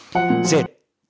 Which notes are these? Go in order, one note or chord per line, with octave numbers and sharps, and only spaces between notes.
F3 F#5
A#2
F3